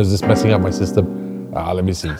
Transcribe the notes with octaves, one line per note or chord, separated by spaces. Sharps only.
B2 G3 A#3 C#4 D#4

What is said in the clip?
It's just messing up my system. Ah, let me see.